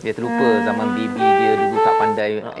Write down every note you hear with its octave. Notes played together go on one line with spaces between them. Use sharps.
A#3
B3
G4
A4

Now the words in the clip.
Dia terlupa zaman baby dia dulu tak pandai uh-huh.